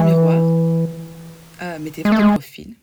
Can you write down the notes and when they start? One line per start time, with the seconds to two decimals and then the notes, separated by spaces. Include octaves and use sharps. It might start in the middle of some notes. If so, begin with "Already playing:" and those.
Already playing: E3
2.05 G#3
2.12 A3
2.19 G#3